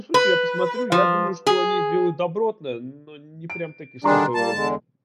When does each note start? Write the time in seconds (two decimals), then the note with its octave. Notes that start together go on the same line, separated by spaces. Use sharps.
0.14 B4
0.92 F3
1.47 G#4
3.50 D7
4.04 D3 D#3 G3 D4 G#4 A#5 C6
4.34 G3 A#3 A5
4.52 E2 D3 G#3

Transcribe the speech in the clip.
случае я посмотрю. Я думаю, что они сделают добротно, но не прям таки, чтобы